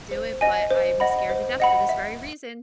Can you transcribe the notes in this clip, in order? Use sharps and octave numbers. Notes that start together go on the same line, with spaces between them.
C5
D#5 G#5
C5
D#5 F#5 B5
C5
D#5 F#5 B5
E5